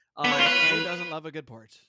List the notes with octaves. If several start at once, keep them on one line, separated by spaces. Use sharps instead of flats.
B3
C#5
F4
B4